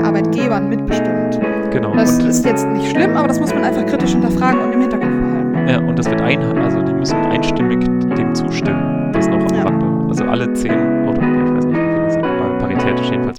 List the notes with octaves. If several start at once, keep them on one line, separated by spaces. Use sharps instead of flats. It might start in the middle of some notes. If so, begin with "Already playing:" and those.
Already playing: G#2 E3 A3
C#3 G#3 C#4
B2 A3 D#4 G#4
A2 G#3 C#4 G#4 B4
E3 B3 D#4
C#3 G#3 C#4 F#4 A4
A2 E3 B3 D#4
G#2 F#3 A3 E4 B4
F#2 E3 B3
G#3 B3 F#4 C#5
E2 C#3 G#3 B3 F#4
C#3 E3 B3
A2 E3 A3 C#4
F#2 C#3 F#3 C#4 E4
D#3 G#3 B3 E4 A4
B2 F#3 B3 F#4
E2 B2 G#3 C#4 F#4
E2 C#3 G#3 C#4
C#3 F#3 A3 E4 G#4
C#3 E3 A3
G#3 B3 F#4
C#3 G#3 B3 E4
D#3 G#3 B3 F#4 B4
E3 G#3 D#4 A4 D#5
B2 F#3 C#4 F#4 B4
B2 A3 C#4 F#4 B4